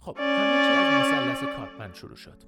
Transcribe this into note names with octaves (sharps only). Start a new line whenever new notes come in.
C#4 D5